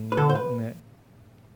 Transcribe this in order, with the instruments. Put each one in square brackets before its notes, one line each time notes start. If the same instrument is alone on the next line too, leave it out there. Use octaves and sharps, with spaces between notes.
[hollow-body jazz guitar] B4
[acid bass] D3 [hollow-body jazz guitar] A4
[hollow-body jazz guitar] C5
B4